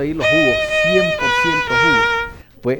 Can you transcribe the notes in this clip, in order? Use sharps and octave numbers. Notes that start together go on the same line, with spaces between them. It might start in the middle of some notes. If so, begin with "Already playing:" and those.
D#5
D#5
B4
A#4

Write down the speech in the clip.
ahí los jugos, 100% jugo. Pues